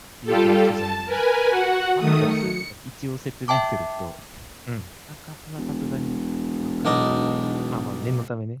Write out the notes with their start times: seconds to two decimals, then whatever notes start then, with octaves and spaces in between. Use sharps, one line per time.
0.25 G3 F4 G4 A4
0.73 A5
1.06 A#4 B4 G#5
1.49 F#4 F#5
1.98 D#3 A3 D#6
2.27 C#7
3.48 E5 G5 A5 D6
5.57 E1
6.85 B1 D4 D#4